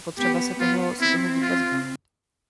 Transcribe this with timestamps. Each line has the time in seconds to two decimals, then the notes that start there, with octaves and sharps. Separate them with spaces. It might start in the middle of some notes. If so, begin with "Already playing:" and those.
0.18 B3 G4
0.60 B3 F4
1.01 C4 E4
1.42 F4